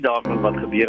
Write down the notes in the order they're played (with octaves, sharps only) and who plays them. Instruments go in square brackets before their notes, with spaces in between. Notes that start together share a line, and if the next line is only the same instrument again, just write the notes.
[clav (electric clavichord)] C#2 [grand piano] C4 E4